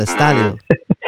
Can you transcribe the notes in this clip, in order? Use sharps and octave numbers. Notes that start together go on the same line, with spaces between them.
F2
G#2
A#2
G#2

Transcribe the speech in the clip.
estadio.